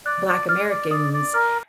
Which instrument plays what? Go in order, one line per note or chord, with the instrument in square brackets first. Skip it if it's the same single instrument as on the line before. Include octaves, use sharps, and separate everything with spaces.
[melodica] D5 [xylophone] F#6
[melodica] D5
[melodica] D5 [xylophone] F6
[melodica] D5
[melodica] D5 [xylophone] D#6
[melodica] D5
[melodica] A#4 [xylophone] F6